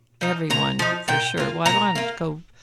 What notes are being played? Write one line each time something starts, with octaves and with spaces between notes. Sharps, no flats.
F3 D#4
A#2 A#5
F3 D#4
A#2 G5
A#3 F4
A#2 A#5
A#3 F4